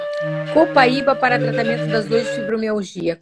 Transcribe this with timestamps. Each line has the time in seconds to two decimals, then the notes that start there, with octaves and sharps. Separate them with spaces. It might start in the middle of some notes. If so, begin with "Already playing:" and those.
Already playing: D5
0.20 D#3
0.45 D5
0.55 C#5
0.74 D5
0.91 C#5
1.10 D5
1.27 D3 C#5
1.39 C5
1.52 C5
1.63 D#3 C#5
1.75 D5
1.87 D5
2.00 D3
2.11 C5
2.23 C#5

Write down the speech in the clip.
Copaíba para tratamento das dores de fibromialgia.